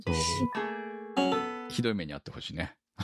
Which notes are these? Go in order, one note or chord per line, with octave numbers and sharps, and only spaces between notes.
B4
A3 A#3 G#4
F#3 C#4
B3 A4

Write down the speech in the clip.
そう。ひどい目にあってほしいね。